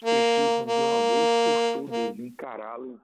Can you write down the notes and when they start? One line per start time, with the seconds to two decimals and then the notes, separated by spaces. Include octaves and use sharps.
0.04 A#3
0.67 A#3
1.89 A#3